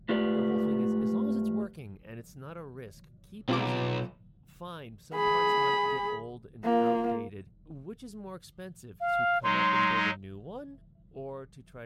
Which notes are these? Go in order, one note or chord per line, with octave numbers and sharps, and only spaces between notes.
G#2 A3 F4 G4 B4 D5
B1 C3 F4 D6
G#4 B5
A#3 F4
F5
F#3 G#3 D#4 C6